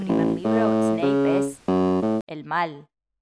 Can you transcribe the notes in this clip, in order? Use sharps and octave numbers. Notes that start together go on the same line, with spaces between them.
A1
A2
C#3
F#2
A2